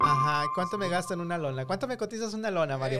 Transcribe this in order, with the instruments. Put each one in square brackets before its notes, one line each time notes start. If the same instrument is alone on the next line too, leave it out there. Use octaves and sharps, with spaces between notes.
[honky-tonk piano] C6 D6